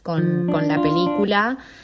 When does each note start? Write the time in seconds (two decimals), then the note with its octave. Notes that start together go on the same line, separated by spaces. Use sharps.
0.18 F3
0.48 D4
0.77 F4
1.07 D4